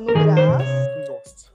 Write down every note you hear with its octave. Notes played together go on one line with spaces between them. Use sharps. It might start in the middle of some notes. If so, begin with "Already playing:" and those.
A#4
D#3 G#4
C5
C3
C#5